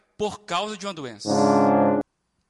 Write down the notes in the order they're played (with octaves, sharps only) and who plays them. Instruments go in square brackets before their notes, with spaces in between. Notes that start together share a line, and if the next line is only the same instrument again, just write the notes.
[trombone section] G#2 C#3 F3 D4